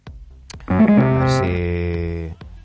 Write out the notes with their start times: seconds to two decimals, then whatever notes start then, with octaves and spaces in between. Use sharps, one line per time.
0.70 F#2
0.79 A3
0.88 G#3
0.97 C3